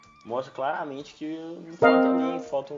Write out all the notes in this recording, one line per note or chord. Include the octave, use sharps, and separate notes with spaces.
C4 A#4 D#5 F5